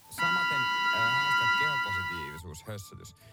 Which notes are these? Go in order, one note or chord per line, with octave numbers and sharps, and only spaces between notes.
B5 F6